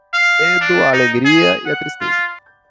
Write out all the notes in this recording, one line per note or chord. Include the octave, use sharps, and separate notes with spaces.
F5
D4
D#4
G#4
F#5
F4